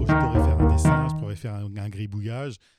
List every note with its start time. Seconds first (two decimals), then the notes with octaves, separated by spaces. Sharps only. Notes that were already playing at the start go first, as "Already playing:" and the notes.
Already playing: D2
0.09 D#3
0.35 D#2
0.60 D#2
0.85 D#3